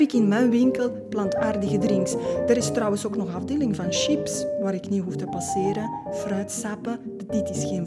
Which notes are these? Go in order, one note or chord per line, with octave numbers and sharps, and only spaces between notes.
D#3 G3 A#3 G#4
A#2 A#4
G3 A#3 C5
G#2
G3 A#3
D5
F2 D#5
D3 G#3
C5
C3 D5
C5
F3 A#3 A#4
C5
F2 D5
D3 G#3 D#5
G#2
G3 A#3
F2
D#3 A#3
G2 D5
C5
D5
D#3 G#3
D5
C3 D5
G3 A#3
G2
D3 G3 A#3
G5
F2 F5
G5
D#3 G3
G#5
C3 A#5
G#5
F3 G#3 D5
D#5
G2
F3 A#3
C3
G3 A#3
F2 D5
D3 G3 A#3 D5